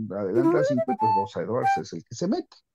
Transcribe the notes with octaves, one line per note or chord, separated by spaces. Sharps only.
F4
E4
F4
C5
D5
E5
G5
A5
G5